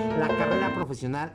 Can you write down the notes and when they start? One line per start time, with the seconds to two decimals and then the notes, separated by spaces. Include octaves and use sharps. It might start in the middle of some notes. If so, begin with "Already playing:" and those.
Already playing: A#2 A3 A4
0.10 A#3 A#4
0.29 C5
0.40 D5
0.51 C4 C5
0.66 A2